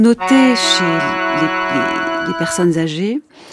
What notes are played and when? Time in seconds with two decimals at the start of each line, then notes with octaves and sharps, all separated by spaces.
0.21 F#3 F#5 A#5
0.62 E4 F#6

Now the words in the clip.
notez chez les, les, les personnes âgées,